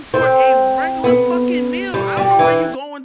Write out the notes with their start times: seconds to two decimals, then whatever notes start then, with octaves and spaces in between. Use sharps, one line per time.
0.14 C4
1.04 B3
1.94 G3
2.17 G3
2.39 E3